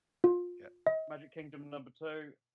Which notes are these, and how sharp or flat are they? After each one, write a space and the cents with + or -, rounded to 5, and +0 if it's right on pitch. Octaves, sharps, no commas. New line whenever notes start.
F4 +25
D#5 +35